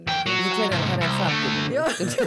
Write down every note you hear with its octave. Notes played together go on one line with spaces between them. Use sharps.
E2 G5
F#3
G#2 C3
C2
D3 A3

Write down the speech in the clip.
Nu Okej. Vi känner att det. här är en sakkunnig nu. Ja,